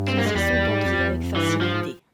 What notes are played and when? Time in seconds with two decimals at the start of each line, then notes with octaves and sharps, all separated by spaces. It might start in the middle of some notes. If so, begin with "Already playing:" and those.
Already playing: G2
0.08 C4
0.18 A#3
0.26 G#3
0.35 E2 G3
0.52 E2
0.69 G#2
0.85 F2
0.99 F2
1.11 E2
1.24 F2
1.36 G2 E3
1.49 G#2
1.61 G2 F3
1.74 G#2